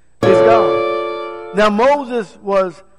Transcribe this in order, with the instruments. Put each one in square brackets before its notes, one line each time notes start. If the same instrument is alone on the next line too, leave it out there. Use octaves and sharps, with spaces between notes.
[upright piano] F4 A4 [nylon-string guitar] C#5 [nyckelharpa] D5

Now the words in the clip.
is God. Now Moses was